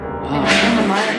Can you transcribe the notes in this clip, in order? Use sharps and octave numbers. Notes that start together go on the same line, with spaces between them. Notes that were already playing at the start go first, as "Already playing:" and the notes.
Already playing: E1 D2 C#3 G3 A#3
D2 D3 G3 E5